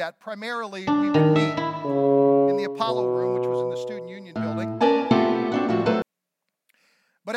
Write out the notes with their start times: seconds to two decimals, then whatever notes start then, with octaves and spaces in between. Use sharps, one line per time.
0.87 D4
1.14 D#3
1.36 E5
1.57 E4
1.85 C#3
2.85 B2
4.36 A2
4.81 C#4 A#4 B4 D5 G#5 A5
5.11 A3 B3 C4 F4 G4 A4
5.52 C4 D4 F#4
5.68 A2 F3 G3 F#4
5.86 F#3 A3 A4 B4 C5